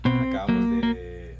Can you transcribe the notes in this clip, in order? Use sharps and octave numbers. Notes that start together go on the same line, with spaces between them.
B2 C4
F#3 A#3
A#3